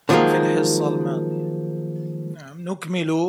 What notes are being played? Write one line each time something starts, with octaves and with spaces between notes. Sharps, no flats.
D3 D#3 F3 F#3 G#3 A#3